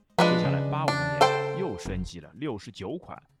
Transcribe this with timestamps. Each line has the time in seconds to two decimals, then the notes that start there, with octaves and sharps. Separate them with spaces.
0.19 F3 G#3 D4 B4
0.45 C#3
0.88 D4
1.21 A4 C5 G5
1.86 F1